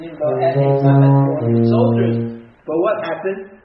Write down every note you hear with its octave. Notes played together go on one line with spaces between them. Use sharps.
C3
C#3
C#3
A#2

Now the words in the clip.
You know, uh, Esau had 400 soldiers. But what happened?